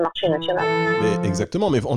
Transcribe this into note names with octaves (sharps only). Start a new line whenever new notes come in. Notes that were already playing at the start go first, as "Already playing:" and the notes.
E3
E3 A4
F3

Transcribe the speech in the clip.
marché national. Mais exactement, mais